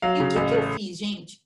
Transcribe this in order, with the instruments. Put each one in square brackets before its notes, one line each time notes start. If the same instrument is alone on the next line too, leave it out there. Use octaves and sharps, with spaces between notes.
[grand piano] F#3 F5
C#3
A1
A3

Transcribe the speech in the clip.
E o que, que eu fiz, gente?